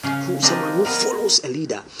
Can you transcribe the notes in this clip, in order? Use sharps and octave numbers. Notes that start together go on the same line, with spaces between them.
C#3 C#4 F5
C4 D4 G4 A#4 D#5 F5
B3 A#4